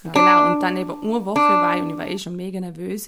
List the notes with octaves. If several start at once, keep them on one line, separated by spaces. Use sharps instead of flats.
D4
D4